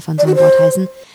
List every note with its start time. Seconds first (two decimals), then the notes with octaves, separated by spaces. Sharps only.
0.18 D5
0.27 F#4
0.35 C5